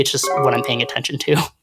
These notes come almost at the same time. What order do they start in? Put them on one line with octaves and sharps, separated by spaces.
G4 C#5 F#5 F4 G#4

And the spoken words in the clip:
it's just what I'm paying attention to.